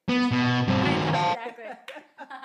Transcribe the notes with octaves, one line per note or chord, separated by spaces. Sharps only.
B3
B2
G2 C4
D#3 F#4
F5 A5